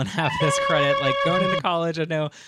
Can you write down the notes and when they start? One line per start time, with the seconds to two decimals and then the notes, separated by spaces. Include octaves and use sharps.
0.19 A5
0.30 B5
0.40 C#5 C#6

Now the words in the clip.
and have this credit. Like going into college, I know